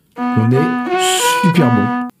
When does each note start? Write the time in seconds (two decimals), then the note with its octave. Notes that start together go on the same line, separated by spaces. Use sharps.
0.18 B3
0.54 B3
0.89 F#4
1.22 B4
1.57 B3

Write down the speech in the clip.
On est super bon.